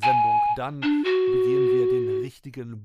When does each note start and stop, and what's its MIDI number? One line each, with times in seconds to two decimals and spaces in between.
0.03 0.52 80
0.83 1.03 62
1.04 2.21 66